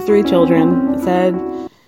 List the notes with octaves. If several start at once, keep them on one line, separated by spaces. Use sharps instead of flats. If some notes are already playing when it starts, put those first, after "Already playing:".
Already playing: F#4
E4
C#4
C4
C4
C#4
D4
E4
F#4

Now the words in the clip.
three children. It said,